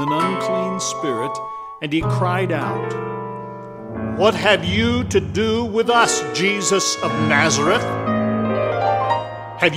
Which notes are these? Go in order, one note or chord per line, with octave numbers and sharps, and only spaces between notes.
C3 A3 C#4 E5 C#6
B2 F3 G3 G#3
G3
E2 G2
C#5 C#6
A3 D#5